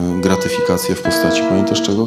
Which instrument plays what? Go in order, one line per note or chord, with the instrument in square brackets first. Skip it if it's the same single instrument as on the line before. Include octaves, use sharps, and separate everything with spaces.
[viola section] B4
[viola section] A#3 [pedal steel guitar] E4